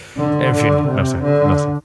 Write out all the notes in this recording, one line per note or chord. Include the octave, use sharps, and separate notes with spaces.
D3
D3
C3
D3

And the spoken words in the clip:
En fin, no sé, no sé.